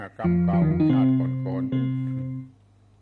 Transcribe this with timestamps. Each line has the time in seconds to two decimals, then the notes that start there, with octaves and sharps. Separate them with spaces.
0.24 F2 F3
0.53 F3
0.62 D#2 D#3
0.70 F2 F3
0.80 D#3 D#4
0.89 C3 C4
1.72 C3 C4